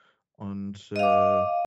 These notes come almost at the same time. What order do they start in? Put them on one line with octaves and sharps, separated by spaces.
D#5 F5 D6